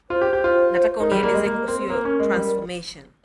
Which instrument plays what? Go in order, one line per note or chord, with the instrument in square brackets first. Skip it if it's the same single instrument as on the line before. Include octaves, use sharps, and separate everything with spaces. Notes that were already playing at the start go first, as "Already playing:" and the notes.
[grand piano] F4 [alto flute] C5
[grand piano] G4
G4
F4
[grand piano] D#4 [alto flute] A#4
[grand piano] G3
[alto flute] G#4
[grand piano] A#3
[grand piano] G#3 [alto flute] G4
[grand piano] A#3 [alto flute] A#4
[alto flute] C5
[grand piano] C4 [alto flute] A#4
[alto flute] C5
[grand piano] A#3 [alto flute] A#4
[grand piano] C#4
G#3
G3